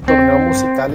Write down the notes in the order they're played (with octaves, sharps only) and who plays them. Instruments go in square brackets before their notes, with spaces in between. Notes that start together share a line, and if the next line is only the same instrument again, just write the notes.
[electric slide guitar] C4